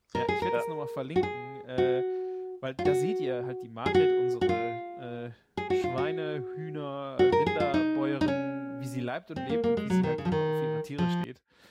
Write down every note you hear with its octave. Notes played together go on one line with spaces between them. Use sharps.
A#4
G#4
A#4
F#4
G#4
F#4
F4
F#4
G#4
F#4
F#4
F4
G#4
F#4
F4
F#4
F#4
A#4
G#4
F4
D#4
D#4
C#4
C4
A#3
A#3
G#3
F#3
D#3
C#3
F3
D#3
F3